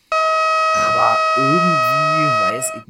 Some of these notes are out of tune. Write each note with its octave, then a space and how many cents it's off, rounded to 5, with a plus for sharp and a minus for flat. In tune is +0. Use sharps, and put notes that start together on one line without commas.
D#5 +40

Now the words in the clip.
Aber irgendwie weiß ich